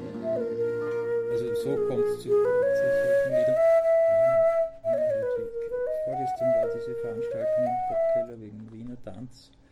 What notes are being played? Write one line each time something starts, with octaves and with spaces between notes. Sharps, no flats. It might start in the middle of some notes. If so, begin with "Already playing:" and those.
E5
B4
A#4
A#4
G#4
G#4
G#4
B4
C#5
D#5
E5
E5
E5
C#5
D#5
C#5
B4
A#4
A#4
B4
D#5
F#5
E5
A#4
C#5
D#5
F#5
E5